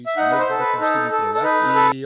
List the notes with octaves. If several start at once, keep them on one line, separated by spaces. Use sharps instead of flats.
E5
D#4 F#5
B4
C5
A4
B4
D#4 A4
A4
A4
D#4 B4
A4